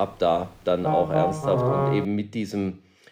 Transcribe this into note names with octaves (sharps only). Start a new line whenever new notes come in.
D#3
D#3
C#3
B2
C#3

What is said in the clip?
Ab da dann auch ernsthaft und eben mit diesem